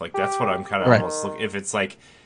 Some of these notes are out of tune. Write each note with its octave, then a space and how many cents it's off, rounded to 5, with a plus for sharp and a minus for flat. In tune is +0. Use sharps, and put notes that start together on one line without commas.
G4 -5
D#3 -15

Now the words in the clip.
Like that's what I'm kind of Right. almost look. If it's like